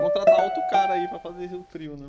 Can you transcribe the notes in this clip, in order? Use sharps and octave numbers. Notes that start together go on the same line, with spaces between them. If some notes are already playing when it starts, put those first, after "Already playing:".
Already playing: D5
E5
F#5
G5